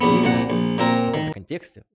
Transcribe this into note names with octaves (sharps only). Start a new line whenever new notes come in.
A#1 E2 B3
C2 A#2 F#5
A#1
A#2 C4 A#4
D#3